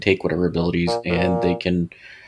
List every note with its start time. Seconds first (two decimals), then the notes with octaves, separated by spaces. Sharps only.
0.56 B2
0.87 A#2
1.09 A2
1.17 A#2